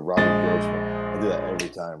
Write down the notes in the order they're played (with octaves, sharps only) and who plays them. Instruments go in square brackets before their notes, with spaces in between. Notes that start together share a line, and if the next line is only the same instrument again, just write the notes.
[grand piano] A#1 G#3 D#5 A6